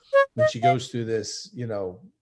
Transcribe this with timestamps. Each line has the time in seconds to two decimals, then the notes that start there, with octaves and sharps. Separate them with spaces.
0.13 C#5
0.39 D#5
0.63 F5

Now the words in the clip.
When she goes through this you know